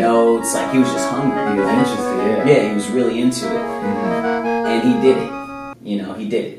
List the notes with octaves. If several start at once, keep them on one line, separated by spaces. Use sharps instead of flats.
C#4 A#5
B5
C#4
A#5
E4 A#5
D#5
C#4
C#5
E4 C#5
G#4
C#4 D#5
F#5
C#4 B4
A#5
B3 B5
C#5
B3
C#5
G#4 D#5
B3 E5
B3
E4
E4
E4
A#3 E5
D#5
G#4
C#5
A#3 B4
C#5
E4
D#5
A#3 F#5
A#3 G#5
G#4 F#6
A#3
C#4 E6
D#6
C#4
D#6
C#4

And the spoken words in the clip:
notes. Like he was just hungry. He was Like, interested, yeah. yeah, he was really into it hmm and he did it. You know, he did it.